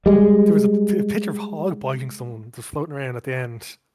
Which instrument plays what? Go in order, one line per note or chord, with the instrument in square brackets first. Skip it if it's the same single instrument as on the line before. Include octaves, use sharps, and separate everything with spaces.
[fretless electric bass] G3 G#3